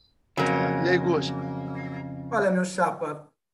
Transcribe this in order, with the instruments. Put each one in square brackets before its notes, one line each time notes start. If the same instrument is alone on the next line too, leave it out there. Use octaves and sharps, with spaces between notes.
[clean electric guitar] F2 C#3 [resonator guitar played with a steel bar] F#3 A#3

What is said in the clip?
É. E aí, Gorja? Olha, meu chapa,